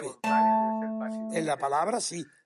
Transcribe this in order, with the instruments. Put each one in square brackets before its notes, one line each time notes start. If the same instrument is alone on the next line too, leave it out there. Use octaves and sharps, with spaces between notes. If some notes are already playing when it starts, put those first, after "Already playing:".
[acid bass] A3 [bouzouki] A5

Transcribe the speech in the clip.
González debe ser Pachi López. En la palabra sí.